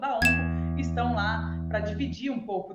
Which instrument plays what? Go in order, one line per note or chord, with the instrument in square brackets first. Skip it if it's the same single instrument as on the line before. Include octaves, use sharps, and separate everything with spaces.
[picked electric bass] E2 [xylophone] G#6 E7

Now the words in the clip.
da onco estão lá para dividir um pouco